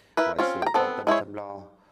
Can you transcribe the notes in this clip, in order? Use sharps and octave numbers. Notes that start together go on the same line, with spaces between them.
E4 A#4 B4
C4 C#4 F4
G5 A#5
B3 C4 A4
G#3 E4 C5 C#5